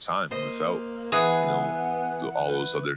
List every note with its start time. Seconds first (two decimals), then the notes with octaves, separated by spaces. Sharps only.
0.31 A#3 C5 D#5
1.12 E3 B3 G#4 F#5
2.48 B4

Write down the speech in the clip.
time without you know the, all those other